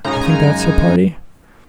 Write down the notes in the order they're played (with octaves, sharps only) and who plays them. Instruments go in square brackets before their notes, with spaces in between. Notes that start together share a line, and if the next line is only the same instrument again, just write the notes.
[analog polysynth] F#2 C#3 G#3 D#4 A#5
G#5
A#5